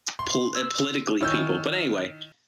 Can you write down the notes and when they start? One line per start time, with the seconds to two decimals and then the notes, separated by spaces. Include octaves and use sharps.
0.19 C6
0.55 E6
1.21 D#3 E4 C#5 E6 G6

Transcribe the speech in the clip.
pol- uh, politically people. But anyway,